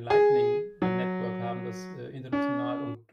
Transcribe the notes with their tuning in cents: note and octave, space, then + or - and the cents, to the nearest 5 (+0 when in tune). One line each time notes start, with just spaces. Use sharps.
G#4 -5
F#3 -5
C#4 +45